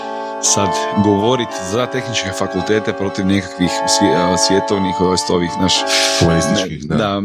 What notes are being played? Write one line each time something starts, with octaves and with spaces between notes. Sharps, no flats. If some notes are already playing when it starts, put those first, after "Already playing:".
Already playing: A3 C#4 G4
A3 D4 F4 A4
C#6 E6
D6 F6
C#4 E4 G4 A#5 D6
A#3 C#4 G4 C#6 E6
C#6 E6
D6 F6
C#4 E4 A4
C#6 E6
D6 F6
A#3 D4 A4 C#6 E6
A#5 D6
C#6 E6
C#4 E4 G4 D6 F6
D6 F6
C#6 E6